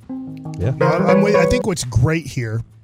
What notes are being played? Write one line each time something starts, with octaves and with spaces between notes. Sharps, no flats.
C4
D#3
D#3
D#3
E3 A#4 C5
G3
B4 C#5
E3
G3 B4 C#5